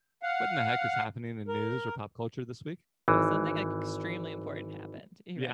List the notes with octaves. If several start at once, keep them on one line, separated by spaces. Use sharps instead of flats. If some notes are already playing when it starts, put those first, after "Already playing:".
F5 F#5
A#4
G#1 E3